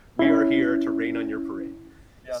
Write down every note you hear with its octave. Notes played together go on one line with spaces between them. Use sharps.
C#4 E4